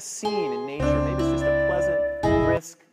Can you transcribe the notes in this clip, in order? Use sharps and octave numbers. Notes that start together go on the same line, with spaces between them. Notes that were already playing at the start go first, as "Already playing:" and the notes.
G#4 C6
C#2 C4 D4
E4
D5
F#1 B1 F2 E4 G#4 D#5